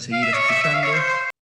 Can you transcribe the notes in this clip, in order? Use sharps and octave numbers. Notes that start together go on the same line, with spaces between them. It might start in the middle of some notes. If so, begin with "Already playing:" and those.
F5
E5
C#5
E5
E5
F5
C#5
C5
C5